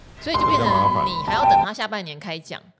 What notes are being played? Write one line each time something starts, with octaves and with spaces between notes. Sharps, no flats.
C6
B5
A5
G5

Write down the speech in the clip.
所以就变成你还要等它下半年开奖。